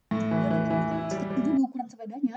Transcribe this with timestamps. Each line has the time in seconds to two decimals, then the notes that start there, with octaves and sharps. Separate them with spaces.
0.11 A2
0.31 E3
0.51 E3
0.70 E3
0.91 E4
1.11 G3
1.30 G3